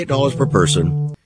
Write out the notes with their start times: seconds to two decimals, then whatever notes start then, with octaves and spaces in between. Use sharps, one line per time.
0.11 B2
0.24 E3
0.37 D3
0.50 D3